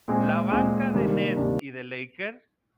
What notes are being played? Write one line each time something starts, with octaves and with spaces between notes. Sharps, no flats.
A#2 G#3 C4
A#2 G#3 C4
C3 D#3 G3 A#3 D4
C3 D#3 G3 A#3 D4